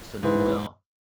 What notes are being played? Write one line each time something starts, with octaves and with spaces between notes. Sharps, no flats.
G#2 E3